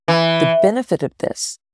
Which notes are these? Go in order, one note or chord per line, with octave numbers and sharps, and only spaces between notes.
E3